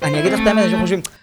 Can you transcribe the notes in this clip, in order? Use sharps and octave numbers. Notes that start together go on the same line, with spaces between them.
C5
E4
C4
A3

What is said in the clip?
אני אגיד לך את האמת, אנשים חושבים,